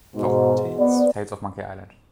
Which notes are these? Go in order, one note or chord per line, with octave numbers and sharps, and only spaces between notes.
G#2 B2
B3 C5 D5